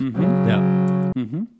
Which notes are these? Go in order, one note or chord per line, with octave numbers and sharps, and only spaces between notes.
C#3 F#3